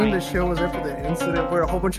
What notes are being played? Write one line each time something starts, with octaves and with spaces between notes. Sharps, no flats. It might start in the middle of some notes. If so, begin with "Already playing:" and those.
Already playing: D3 C#4
F3 A#3
D3
A#3
F3
C#3 D4
F3 G#3 B3
C#3
F3 G#3 B3
D3 C#4
F3 A#3 C4
D3
F3 A#3